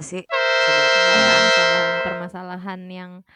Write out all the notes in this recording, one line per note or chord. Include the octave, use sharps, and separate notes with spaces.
A#4 C5 E5